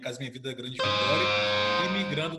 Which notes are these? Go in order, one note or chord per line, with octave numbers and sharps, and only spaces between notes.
C5 D#5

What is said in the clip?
Casa Minha Vida Grande Vitória e migrando